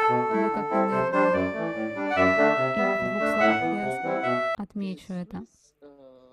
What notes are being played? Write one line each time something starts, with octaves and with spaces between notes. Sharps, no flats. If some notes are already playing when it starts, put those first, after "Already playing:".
Already playing: A4
B2
A3 E4
D3
G3 C4 E4
C3 C5
G3 D4 C5
F#2 D5
E3 A3
A2
G3 D4
F#5
F#2 E5
D3 A3 D4
C3
G3 B3
B2
A3 D4
A2 F#5
E3 B3
C3
E3 G3 C4 E4
B2 E5